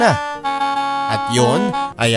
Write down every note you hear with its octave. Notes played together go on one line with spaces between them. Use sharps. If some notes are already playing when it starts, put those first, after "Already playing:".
Already playing: D4
C#4
C#4
C#4
A3
B3
C#4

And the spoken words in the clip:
na. At yon ay